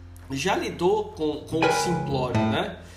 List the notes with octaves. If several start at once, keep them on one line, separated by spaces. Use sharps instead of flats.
C#2 A#4 B4 G5 G#5
A2